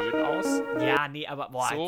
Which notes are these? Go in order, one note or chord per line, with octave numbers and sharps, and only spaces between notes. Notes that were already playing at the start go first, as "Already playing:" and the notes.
Already playing: A#4
D#4
C#4
D#4 A4 A#4